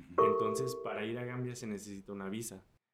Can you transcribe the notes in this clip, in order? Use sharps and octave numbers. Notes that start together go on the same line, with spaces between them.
E4 G4 A4 A#4 E5 C#6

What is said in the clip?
Entonces, para ir a Gambia se necesita una visa.